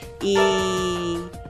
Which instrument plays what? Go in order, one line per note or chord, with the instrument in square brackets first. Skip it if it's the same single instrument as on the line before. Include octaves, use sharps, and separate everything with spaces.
[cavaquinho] A4 A#4 D5 E5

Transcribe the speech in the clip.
y,